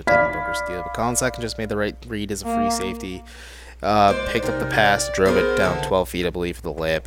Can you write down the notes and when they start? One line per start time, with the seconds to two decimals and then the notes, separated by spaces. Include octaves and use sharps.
0.07 D5 F5 B5 F6 G#6 B6
2.44 A#3
4.08 G#3 C5 D5
4.42 C3 D#4 A#4
4.83 D5
5.26 B3 G#4 A#4 C5
5.62 D3 A4 E5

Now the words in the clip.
a Devin Booker steal, but Collin Sexton just made the right read as a free safety uh, picked up the pass, drove it down 12 feet, I believe, for the layup.